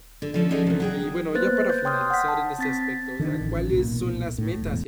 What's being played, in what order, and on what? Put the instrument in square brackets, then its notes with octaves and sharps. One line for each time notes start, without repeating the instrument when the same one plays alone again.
[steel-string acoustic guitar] D3
D3 F3 C#4 A4
C#4 D#4 F#4 G#4 A4 D5
C3 E3
F#3 G#4 G5
[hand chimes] A#3 B3 B4 C5 F#6 A6
G6
C#5 G5 C6 D#6 F6 G6
F#5 B6
A5
C4 A6 B6
[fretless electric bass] D3 D#3
A1
B1 A#2
A2
E1 E2